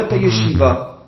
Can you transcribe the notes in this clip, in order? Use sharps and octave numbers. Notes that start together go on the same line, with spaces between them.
B2
B2
A2
F2